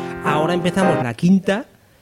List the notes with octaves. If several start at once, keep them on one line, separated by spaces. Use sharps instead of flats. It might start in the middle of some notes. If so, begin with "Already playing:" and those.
Already playing: C3 F3
C3 F3 G#3
C3 D#3 G#3 C5 D#5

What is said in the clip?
Ahora empezamos la quinta.